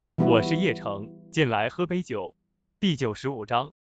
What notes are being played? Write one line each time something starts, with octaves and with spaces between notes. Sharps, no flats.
E3 G3 B3 E4 F#4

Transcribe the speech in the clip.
我是叶城，进来喝杯酒。”第九十五章，